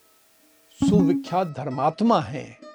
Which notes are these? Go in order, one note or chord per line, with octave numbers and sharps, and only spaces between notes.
C#4
F#3
F3
C#4